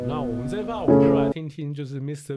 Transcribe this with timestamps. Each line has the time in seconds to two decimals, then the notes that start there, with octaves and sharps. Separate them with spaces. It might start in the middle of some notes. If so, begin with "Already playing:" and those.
Already playing: B2 B3
0.88 C#3 A3 C#4